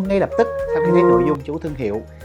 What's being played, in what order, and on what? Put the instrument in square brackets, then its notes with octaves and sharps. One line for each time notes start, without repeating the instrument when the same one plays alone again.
[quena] C#5
A#4
[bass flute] F3